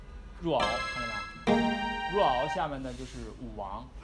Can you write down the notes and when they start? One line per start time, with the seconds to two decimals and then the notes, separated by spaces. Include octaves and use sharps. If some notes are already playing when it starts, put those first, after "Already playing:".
0.60 C5 D5 E6 G#6 C7
1.47 G#3 A#3 G5 A#5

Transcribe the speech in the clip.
若敖，看到没有？若敖下面呢就是武王，